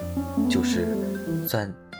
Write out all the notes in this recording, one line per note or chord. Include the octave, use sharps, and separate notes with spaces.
C#4
A3
B3
A3
G3
E3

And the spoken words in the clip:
就是算